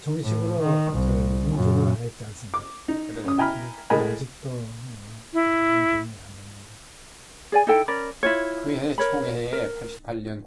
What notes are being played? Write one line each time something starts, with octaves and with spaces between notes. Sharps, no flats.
A2
D#3
C2
F#2 A#2
D6
D#4
F#2 C#4 D#6
E4 G5 G#5 A#5 B5 F6
A2 G#3 A#4 D#5 G#5 B5
E4
G#4 D5 G#5
D#4 E4 A4 G5
C#4 A#4 D5 B5
E4 F4 C#5
A#4 C#5 B5
A#4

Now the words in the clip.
정식으로 저 인준을 안 했지 않습니까? 그래요. 근데 그게 아직도 어, 어, 인준이 안 되는데. 그해 총회에 88년